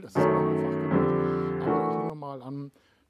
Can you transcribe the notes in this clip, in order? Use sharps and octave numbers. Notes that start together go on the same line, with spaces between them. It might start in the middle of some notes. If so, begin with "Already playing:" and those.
F#2 D#3 F#3 A3 C#4
F2 D3 G3
E3 A3 D4 F#4 A#4